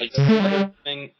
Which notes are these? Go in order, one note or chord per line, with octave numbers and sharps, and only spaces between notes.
C#3
A3
G3